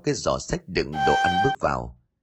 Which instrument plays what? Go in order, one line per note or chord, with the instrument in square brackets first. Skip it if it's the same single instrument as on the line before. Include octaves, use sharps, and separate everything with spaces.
[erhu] G5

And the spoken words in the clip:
cái giỏ sách đựng đồ ăn bước vào.